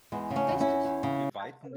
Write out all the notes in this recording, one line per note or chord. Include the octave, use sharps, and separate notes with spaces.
E2 G#3 B3
C#3
A3 C#4
E2
C#4 E4
E2
E2
C#3